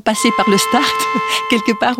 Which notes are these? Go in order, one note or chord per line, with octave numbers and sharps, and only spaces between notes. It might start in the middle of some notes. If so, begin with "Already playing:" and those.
A4 C6